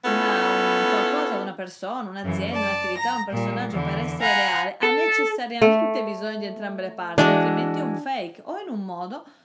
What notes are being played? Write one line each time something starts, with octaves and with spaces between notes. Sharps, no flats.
B3 C#4 E4 F4 A4
F#2 C#3 E3
D5 A5
A#5 A#6
A#2 G3
E2 D3 E3
F5 F#5 G#5 A#5 B5 F#6
A4
A3
E3 G#3 D4 F#4